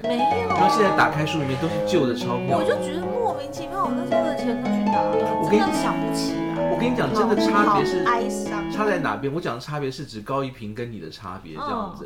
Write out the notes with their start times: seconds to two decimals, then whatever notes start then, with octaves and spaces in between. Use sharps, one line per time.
0.04 D#3 E5
0.19 G#5
0.30 F#2 F#5
0.50 F#5
0.58 D#3 G#5
0.85 D#3 G#5
1.12 F#2
1.39 F#2
1.67 G#2
1.94 B3
2.21 F#3
2.48 G#2
2.75 F#3
3.02 G#2
3.30 C#3
3.56 C#3
3.84 B3
4.11 C#3 E5
4.38 B3 F#5
4.65 G#3 F#5
4.86 A5
4.92 G#2 G#5
5.13 A4
5.20 A3
5.46 C#4
5.54 D#4
5.66 D#4
5.74 E3 C#4
6.02 A3
6.28 E3
6.56 E2
6.83 B2
7.10 A3
7.37 A3 E4
7.46 D#4
7.54 C#4
7.62 A3 D#4
7.78 F#4
7.91 C#4
8.19 G#3
8.46 E3
8.73 C#4